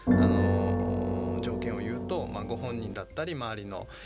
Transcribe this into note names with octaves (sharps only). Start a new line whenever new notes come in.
G1 F#2 A6